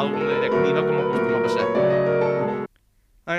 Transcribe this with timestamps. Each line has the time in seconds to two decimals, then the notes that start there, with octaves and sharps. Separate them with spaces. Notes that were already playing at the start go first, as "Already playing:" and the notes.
Already playing: B2 G#3 A4
0.13 A4
0.21 A#4
0.31 B4
0.41 B4
0.51 D3 F#3 A3 A#4
0.82 A#4
0.98 B4
1.13 A#2 F#3 A3 A#4
1.29 A#4
1.44 B4
1.59 C#5
1.75 C#3 F#3 A3 D5
1.90 D#5
2.06 A#4
2.21 A4
2.36 B2 G#3
2.48 A4